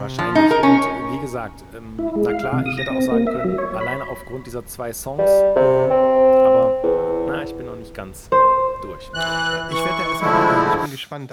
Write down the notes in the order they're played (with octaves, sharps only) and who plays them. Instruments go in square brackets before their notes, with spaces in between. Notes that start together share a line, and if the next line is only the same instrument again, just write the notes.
[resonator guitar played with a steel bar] F3
D#4
A#4
C#4
[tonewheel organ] E4
G#3
F5
C3
D#6
A#6
C4
A#3
E5
F#3
C#5
B5
[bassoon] G3
C3
C4
E2
[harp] C5
[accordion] E3 F#6
E3 C#6
D3 F3 G#3 A3 E4